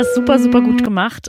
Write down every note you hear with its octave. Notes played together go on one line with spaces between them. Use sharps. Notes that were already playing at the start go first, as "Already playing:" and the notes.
Already playing: B4
B3